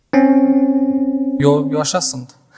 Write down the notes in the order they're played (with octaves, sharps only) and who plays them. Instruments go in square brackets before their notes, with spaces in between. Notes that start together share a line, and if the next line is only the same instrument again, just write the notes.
[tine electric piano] C4 C#4